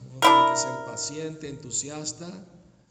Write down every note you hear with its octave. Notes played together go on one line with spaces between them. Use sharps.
D4 E4 A#4